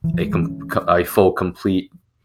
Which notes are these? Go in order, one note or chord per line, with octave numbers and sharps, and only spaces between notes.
E3
F3
G#3
E3
C#4